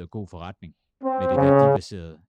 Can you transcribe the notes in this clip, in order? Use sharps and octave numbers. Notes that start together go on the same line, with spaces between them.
C4
C#3